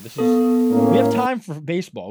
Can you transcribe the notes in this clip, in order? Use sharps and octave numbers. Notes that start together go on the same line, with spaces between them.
B3 A4
A2 A#3 C#4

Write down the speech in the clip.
This is we have time for baseball.